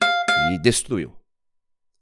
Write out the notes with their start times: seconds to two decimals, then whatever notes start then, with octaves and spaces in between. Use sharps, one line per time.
0.01 F5
0.28 F5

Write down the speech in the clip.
e destruiu.